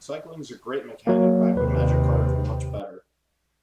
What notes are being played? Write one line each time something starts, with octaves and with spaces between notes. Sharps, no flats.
F#3 A#3
D#2 C3 B4